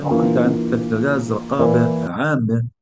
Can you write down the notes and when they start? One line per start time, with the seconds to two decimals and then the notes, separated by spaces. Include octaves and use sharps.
0.11 E3 A#3 D4 F4
1.59 E3 A#3 E4 A#4 D5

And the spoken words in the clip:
أنه أنت عندك جهاز رقابة عامة